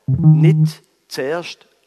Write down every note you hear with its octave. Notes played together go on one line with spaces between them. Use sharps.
C3
F2
E3
D#3